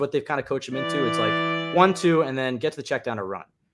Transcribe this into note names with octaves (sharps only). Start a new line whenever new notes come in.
E3 D5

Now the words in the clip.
what they've kind of coached him into. It's like one two, and then get to the check down to run,